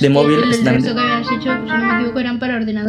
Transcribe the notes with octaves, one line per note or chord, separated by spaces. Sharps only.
A3 D5
A3
D3
C4
D#5
D3 D5
D#4 C5
A3 F4
A3 D#4
G4
A3 F4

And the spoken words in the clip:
de móvil, El que habías hecho, si no me equivoco, eran para ordenador.